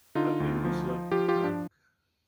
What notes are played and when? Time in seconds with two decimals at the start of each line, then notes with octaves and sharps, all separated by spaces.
0.15 D3 D#4 F4
0.40 D2
0.64 F3
0.89 F3
1.11 F3 F4 G4
1.28 F4 G4
1.36 F3
1.44 D4